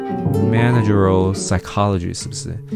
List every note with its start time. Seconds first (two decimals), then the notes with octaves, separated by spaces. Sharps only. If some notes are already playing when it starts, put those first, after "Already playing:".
Already playing: G5
0.09 B2 F#3
0.25 C#2
0.41 B2 F#3
0.56 F#2 A#5
0.73 E3 B5
0.89 F#2
1.04 E3
1.20 G2
1.36 F#3